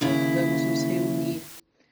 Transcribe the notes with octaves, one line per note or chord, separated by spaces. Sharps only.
D#2 C#3 E4